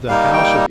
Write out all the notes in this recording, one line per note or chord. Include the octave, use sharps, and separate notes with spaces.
G3 A#3 D#4 F5
G5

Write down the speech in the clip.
the house of